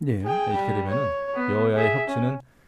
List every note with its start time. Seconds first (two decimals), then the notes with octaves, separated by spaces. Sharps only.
0.24 G#4 G5
0.54 G3
0.87 C#5
1.35 B3
1.75 G#4 E5
2.08 C#4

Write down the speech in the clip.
예. 이렇게 되면은 여야의 협치는